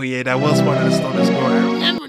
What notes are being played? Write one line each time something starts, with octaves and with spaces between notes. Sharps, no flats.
C3 E3 G3 E5
D#5
F#3 A#3 C#4 C#5